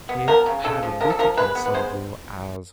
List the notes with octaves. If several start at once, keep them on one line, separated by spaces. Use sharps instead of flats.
B3
F3 A#4
C#3
C#3 A4
F3
F3 A#4
A4
F3 A#4
G#3 B4
B3
B4
G#3 C5